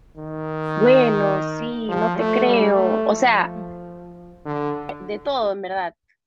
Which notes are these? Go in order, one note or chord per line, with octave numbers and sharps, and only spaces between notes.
D#3
F3
A3
G3
A3
F3
D3